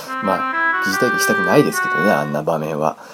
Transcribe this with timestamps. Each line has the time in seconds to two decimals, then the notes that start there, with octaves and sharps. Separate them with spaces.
0.08 C4
0.23 C4
0.38 C4
0.53 E4
0.73 F#4
0.93 G4
1.74 F#4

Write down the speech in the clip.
まあ疑似体験したくないですけどねあんな場面は。